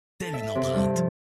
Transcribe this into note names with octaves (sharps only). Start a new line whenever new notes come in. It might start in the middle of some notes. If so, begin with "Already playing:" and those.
A4
E5
C3
G2
F3